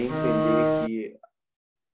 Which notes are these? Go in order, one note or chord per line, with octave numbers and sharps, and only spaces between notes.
D#3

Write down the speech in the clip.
entender que